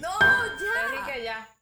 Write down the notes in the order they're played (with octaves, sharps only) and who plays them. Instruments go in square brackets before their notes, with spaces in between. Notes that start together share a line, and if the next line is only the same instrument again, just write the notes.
[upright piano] G6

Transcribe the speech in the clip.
No, ya. Enrique, ya.